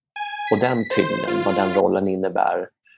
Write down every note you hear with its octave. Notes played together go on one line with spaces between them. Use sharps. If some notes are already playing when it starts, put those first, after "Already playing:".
G#5
B6
C5
F4